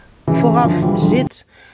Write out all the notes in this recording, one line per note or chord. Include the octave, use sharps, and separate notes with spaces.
C#3 E3
D3 F3
E3 G3
D3 F3